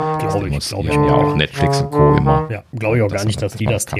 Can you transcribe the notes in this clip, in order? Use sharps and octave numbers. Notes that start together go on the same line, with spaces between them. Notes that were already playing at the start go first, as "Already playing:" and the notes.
Already playing: D#3
D3
C#3
D3
D#3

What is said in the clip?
Glaube ich, glaube ich demonstrieren auch ja auch Netflix und Co. immer. Ja, glaube ich auch gar nicht, dass die das kann.